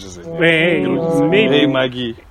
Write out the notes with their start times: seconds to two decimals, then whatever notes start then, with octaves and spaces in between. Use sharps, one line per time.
0.23 E3
0.58 F#3
0.93 E3
1.29 C3